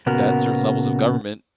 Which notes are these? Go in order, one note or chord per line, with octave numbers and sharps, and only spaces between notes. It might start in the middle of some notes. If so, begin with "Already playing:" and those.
A#2 C#3 B3 F#4 A#4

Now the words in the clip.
that certain levels of government